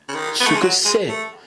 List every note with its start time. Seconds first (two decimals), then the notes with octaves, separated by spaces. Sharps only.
0.09 C#3
0.15 D#3
0.40 B3
0.47 A3
0.54 G#3
0.62 F#3
0.85 G#3
1.09 A3